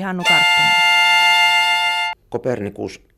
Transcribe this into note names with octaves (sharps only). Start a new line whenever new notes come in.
F5 A5